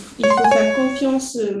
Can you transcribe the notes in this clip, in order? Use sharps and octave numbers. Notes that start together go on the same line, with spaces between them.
C#5
C6
F#5
G#5
C#5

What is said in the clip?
il, faut faire confiance